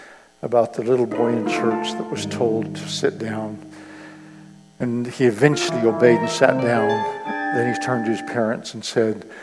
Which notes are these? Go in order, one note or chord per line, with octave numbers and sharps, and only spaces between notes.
D#4 A4 B4
A3 F4 F5
F5 A5
G#2 D#3 G3 D#4
F4
E3
E3
A#4
E5
C3
D5
G#4
A5
D4 G5 G#6 A6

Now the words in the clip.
about the little boy in church that was told to sit down. And he eventually obeyed and sat down. Then he turned to his parents and said,